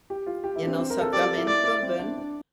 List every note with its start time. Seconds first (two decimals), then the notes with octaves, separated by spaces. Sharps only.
0.10 G4
0.26 F4
0.44 G4
0.56 E4
0.63 D4
0.67 C4
0.78 C4
0.90 A#4
1.01 A4
1.13 G4 D5
1.24 F4
1.36 E4
1.47 E4 D5
1.65 E4
1.82 C4
1.99 D4
2.17 D4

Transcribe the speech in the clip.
Gjennom sakramenter og bønn